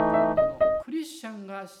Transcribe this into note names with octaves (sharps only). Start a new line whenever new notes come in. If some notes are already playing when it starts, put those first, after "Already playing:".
Already playing: E3 A3 D#4
E5
D#5
D#5